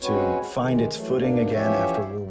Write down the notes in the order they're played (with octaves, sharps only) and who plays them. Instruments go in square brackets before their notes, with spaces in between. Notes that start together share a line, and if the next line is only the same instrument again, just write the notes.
[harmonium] G#3 C4 C#4 F#4 B4 C#5
C3 D#3 G#3
E3 F#3 A3
D2 G#2 B2 A#3 D4
E3 F3 C#4 G4 C#5 E5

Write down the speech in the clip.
to find its footing again after World